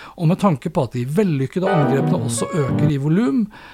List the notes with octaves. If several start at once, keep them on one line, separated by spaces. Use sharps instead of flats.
G4 A4 B4 D5 D#5 F#5
A#3 B3 E4 G4
D#3 F#3 B3
A#2
C#5
G2 A#2 D3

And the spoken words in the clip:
og med tanke på at de vellykkede angrepene også øker i volum,